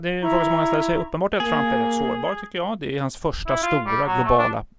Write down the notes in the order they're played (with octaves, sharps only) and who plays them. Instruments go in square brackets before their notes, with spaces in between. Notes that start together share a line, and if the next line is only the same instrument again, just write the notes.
[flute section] E4 A#5 C#6
[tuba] A#3 [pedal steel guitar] G#4
[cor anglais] E4
F4
G3
F#3
A3
D4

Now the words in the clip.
det är en fråga som många ställer sig. Uppenbart är att Trump är rätt sårbar tycker jag. Det är hans första stora globala